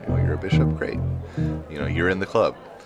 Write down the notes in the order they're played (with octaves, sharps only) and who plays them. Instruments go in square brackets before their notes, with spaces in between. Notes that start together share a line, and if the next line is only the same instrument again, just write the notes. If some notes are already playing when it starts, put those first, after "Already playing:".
[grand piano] F1
D#2 D#3
F1
D#2 D#3
F1